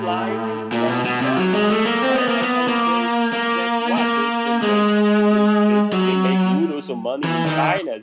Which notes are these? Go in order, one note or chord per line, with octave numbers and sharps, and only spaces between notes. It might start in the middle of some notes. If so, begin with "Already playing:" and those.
Already playing: A2
A#2
B2
B2
C3
F#3
G#3
A3
A#3
C4
B3
A#3
B3
A#3
A#3
A#3
G#3
F#3
E3
D#3